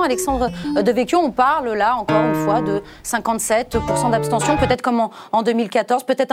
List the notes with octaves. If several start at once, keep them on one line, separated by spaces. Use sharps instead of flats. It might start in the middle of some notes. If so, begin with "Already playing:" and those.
F#4
A1
F3
D4
D#3
F1 D2 A2 D4
D3 F4 C#5 E5 A#5
A4
G2 F#3 A#4 G#5
E1 D#2 B2 D#3 E3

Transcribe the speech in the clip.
Alexandre Devecchio, on parle là encore une fois de 57% d'abstention, peut-être comme en, 2014, peut-être